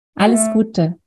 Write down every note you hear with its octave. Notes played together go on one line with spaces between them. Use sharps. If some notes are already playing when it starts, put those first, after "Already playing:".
G#3
F#4
A3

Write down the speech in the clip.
Alles Gute.